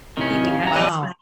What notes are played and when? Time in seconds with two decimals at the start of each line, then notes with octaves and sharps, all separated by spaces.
0.17 A1 C3 D#3 C#4
0.47 G4 F5
0.63 F#2 A#5
0.76 E2 G4 D5 D#5 G5 G#5